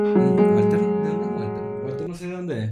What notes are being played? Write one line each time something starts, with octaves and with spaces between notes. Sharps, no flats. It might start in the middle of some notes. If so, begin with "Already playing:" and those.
Already playing: G#3
F#3
G#3